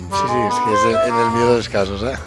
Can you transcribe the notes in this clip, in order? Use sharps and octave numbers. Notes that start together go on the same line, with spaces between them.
G3
G#3
B3
C5
E5
A#3
A#3